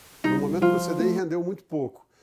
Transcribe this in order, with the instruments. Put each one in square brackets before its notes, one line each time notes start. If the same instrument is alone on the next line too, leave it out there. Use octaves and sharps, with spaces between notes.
[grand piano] C2 [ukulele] D#4
[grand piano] F3 [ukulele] F4
[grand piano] A3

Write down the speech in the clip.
no momento que o CDI rendeu muito pouco.